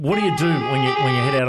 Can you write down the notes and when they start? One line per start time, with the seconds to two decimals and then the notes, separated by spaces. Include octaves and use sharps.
0.12 G#4
0.36 G4
0.61 G#4
0.86 G4
0.96 G#4
1.05 G4